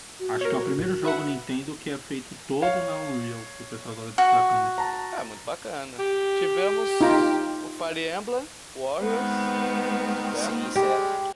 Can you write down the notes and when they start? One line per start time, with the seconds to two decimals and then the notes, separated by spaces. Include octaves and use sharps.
0.20 F#4
0.41 A#4 C#5
0.78 A1
1.04 B4 E5 F#5
2.62 C#5 F5
4.18 F#4
4.78 A5 A#5
5.99 G4
7.01 D#4 F4 A#5
9.00 D#3 G#3 B3 C4
10.75 G3 G#3 G4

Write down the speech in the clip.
Acho que é o primeiro jogo Nintendo que é feito todo na Unreal, que o pessoal tava destacando isso. É, muito bacana. Tivemos o Fire Emblem Warriors, certo? Sim, certo.